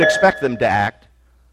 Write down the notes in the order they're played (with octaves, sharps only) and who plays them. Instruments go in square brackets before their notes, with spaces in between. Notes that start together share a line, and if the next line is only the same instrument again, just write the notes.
[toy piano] D#5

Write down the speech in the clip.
expect them to act,